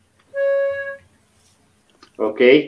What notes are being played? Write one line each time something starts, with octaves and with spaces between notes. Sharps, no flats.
C#5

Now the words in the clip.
Ok,